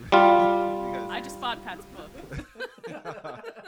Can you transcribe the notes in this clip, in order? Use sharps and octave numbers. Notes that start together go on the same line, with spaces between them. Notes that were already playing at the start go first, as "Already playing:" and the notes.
G3 F4